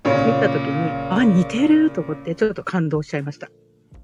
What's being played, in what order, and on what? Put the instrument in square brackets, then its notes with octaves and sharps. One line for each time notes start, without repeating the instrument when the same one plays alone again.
[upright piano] A#2 C#3 C#5